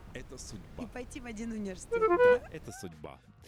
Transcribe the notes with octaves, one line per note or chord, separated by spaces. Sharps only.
A#4
A4
F4
B4